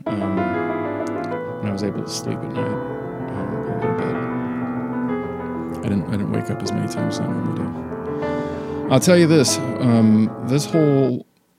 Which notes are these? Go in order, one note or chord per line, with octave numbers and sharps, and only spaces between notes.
G#2 E4
A1 E4
B3 F4
E3 G#4
G#2 E4
A1 D4
B3 E4
E3 F4
A2 B4
B1
B1
E3
A2
B1
B1
E3
C3 B4
D2
A3
F3
C3
D2
A3
F3
B2 A4
C2
C2
B3
B2
C2
C2
B3
F2 G#4
F1
B3
E3
F2
F1
B3
E3
A2 F4
B1
B3 F4
E3
A2 D4
B1
B3
E3
E2
F1
A3
D3
E2 D4
F1
A3
D3
G#2
G#1
B3
G#3
G#2 E4
G#1
B3
G#3
A2
B1
B1
G#3
A2 G#4